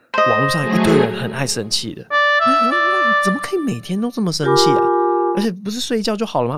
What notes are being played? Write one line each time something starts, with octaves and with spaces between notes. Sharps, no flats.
C5 D#5
F#3 A3 G#4
D5
E5
D5
F4 G4 A#4 G#5 B5 D6